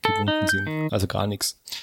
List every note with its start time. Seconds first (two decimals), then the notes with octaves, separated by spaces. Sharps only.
0.05 A4
0.28 D#4
0.49 G6
0.67 D#3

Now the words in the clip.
gebunden sind. Also gar nichts.